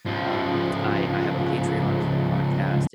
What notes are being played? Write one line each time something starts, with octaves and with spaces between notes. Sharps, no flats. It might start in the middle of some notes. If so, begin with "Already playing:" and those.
C#2 F3